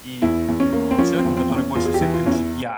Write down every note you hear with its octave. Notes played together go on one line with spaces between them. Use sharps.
E2 E4
E2
C#4
A#3
C4
F3 C#4
C4
E2
C4
E2
C#4
E2 F4
G#4
G4
E3
F4
E2 C#4
E4